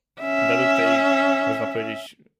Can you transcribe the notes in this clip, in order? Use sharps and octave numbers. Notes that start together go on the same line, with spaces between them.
C#4 E5